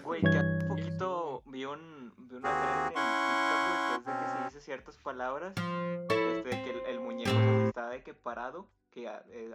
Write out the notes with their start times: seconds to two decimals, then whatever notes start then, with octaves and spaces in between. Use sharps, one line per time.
0.22 G2 E3 C#5 G#6
2.44 D#2 A#3 C4 F#4 G#4
2.95 C#4 E4 F#5 C6 C#6
4.06 B2 C4 C#4
5.57 F3
6.10 E4 A4 C#5
6.52 C4
7.25 A2 C4 G4